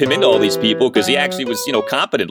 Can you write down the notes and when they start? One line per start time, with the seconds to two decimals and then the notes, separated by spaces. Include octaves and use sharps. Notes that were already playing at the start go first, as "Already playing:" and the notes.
0.06 C3
0.32 E3
0.95 F#3
1.46 B4
1.74 C#5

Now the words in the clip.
him into all these people because he actually was, you know, competent